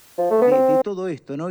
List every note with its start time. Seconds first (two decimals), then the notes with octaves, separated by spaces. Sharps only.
0.18 F3
0.30 A3
0.41 B3
0.52 C4